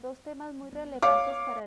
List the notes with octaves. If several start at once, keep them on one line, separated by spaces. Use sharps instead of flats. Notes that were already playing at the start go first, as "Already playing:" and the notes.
C#5 F5 D6